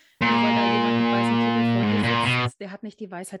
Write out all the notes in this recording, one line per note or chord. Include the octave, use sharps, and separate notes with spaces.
A#2
G#2
A#2
B2